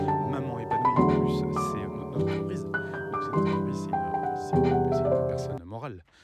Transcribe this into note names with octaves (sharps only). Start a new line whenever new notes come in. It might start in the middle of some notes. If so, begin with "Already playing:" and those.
Already playing: F#2 D3 G3 G5
A5
A5
B5
E2 D3 F#3 A3 C6
D6
G2 E3 G3
F#6
G6
D6
G2 E3 G3 C6
C6
B5
G5
G5
F#5
E2 C3 G3 G5
F#5
E5
D5
C5